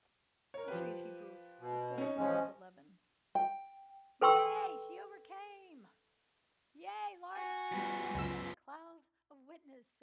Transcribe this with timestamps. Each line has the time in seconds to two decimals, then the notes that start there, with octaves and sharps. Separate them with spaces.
0.54 A#4 C#5
0.68 F3 G4 B4
1.60 B2
1.98 C#4 D#4 C#5
2.17 A1 F3 G#3 C#4
3.35 G5
4.21 A4 B4 G5 C6 C#6 E6
7.32 F#4 G#5
7.72 F3 G3 B3
8.14 C#2 F#2 E6